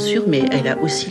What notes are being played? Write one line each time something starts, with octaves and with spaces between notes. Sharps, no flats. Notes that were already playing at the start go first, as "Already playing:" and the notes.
Already playing: G#3
C4
A#3
G4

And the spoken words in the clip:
sûr, mais elle a aussi